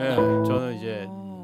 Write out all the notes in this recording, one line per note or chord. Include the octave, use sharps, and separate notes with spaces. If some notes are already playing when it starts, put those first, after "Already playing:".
A2 B4